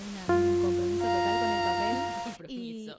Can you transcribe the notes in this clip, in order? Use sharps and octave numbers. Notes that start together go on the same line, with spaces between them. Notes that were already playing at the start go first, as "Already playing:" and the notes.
F#2 F4
F5 A#5